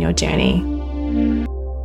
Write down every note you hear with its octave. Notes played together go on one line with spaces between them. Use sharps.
D4
D4
D4
A#3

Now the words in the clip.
your journey.